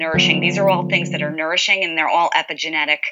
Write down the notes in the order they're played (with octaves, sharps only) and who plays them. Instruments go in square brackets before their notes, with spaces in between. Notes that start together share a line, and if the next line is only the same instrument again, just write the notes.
[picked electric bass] D3 F3 F#3 B3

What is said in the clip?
nourishing. These are all things that are nourishing and they're all epigenetic.